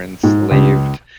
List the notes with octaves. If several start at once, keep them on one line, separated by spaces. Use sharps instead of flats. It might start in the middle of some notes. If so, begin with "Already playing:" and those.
G#2
C#2